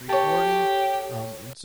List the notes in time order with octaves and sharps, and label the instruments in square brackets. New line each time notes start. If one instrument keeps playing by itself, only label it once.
[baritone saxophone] G4 [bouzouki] A4 C#5